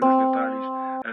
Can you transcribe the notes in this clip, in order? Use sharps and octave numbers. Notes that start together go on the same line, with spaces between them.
C4